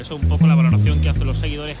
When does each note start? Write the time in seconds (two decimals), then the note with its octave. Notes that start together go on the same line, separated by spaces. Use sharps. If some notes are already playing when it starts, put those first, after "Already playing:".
0.22 E2
0.41 E3
0.71 G#2
0.86 D#2
1.16 G#1